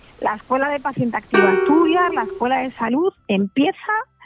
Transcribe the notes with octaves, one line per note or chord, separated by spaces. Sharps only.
F#4 G4 A#4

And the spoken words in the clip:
la Escuela de Paciente Activa Asturias, la Escuela de Salud, empieza